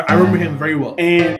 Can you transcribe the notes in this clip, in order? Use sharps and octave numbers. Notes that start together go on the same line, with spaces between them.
G#2 G#3
F3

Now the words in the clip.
I remember him very well. and